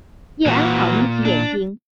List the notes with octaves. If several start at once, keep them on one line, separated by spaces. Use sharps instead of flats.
A#2 E3 F#4
D4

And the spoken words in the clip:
叶安好眯起眼睛，